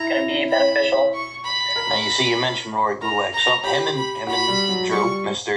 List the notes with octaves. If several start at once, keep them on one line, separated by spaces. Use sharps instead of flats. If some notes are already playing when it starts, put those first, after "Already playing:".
Already playing: E4 A#5
B5
C#6
B5
A#4
A#4 A#5
A#5
G4 B5
B5
F#4 B5
G3
F#3
G3 C#6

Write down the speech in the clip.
going to be beneficial. Now you see, you mentioned Rory Gulak. So him and him and Drew, Mister,